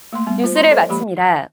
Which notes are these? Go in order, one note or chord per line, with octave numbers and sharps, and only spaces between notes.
A3 A#3 C6
G3 B3
F4 C5
D5 C6
A4 C5 C#5 D#5
F3 G#3 A#3 G4 B5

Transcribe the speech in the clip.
뉴스를 마칩니다.